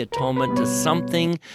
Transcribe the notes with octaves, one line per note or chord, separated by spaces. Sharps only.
A#4
C#2 B4
B4
B2 G3 B3
C#5